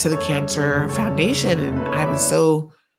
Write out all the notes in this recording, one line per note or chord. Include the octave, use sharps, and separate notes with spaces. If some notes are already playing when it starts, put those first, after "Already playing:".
Already playing: F#2
E2 A4 C#5
G3
C#3
F#1
E2 A4 C#5
G3
C#3
F#1
F#2 A4
B4
B3 A4 C#5
B4 D5
E3 C#5 E5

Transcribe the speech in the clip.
to the Cancer Foundation, and I was so